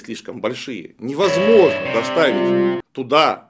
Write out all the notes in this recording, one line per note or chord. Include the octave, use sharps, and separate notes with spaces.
G2 E4 C#5
C3 D5
G3 G#3 F4